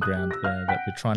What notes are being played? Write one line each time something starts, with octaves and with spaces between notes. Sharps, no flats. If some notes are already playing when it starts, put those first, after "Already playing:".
D#6 F#6
G4
E6 A#6
F5 F6
F#5 G5 F#6 B6